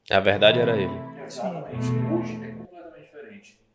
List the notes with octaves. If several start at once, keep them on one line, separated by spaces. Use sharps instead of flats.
C3 E3 A3 E4
E2 B2 A3